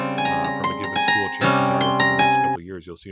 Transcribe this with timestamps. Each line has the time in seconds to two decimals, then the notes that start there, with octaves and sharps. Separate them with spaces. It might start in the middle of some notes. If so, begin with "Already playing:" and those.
Already playing: C#3 G3 C4 C6
0.18 G#5
0.25 A#5
0.44 A#5
0.64 C6
0.84 A#5
0.96 G#5
1.08 A#5
1.41 C3 G3 C#4
1.81 C6
2.00 A#5
2.19 G#5